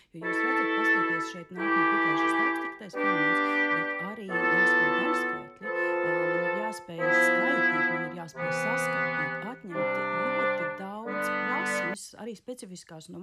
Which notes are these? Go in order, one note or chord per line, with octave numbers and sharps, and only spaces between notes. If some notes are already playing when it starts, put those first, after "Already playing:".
B2 A3 E4 A4
E3 A3 E4 G4
G3 B3 D4 G4
A2 E3 B3 F4 A4
F3 B3 F4 A4
F3 B3 E4
C3 E3 B3
C3 G3 D4
D3 G3 B3